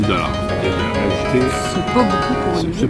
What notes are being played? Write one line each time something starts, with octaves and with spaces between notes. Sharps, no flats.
B2 D#5
D#5
G#3
D#5
A#2 C#5
A#4
G#3
B4
C#3 C#5
D#5
C#3
E4
B2 D#4
F#4
B2 F#4
F#4
G#3 G#4
C#4
G#3 D#4
F#4
C#3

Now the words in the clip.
dollars. Qu'il a rajouté. euh, C'est pas beaucoup pour c'est une c'est ville.